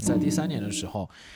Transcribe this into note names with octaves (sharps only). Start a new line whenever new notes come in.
F3 F#3 A#3 D4 D#4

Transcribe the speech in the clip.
在第三年的时候，